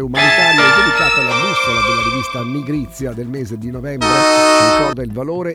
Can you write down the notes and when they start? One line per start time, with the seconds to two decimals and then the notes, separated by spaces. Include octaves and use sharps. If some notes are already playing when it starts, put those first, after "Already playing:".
0.17 G#4 E5 G#5 A5 A6
0.58 A#4 D5
0.96 E6
1.28 C5 D6
4.02 D#4 F#4 A4 D#5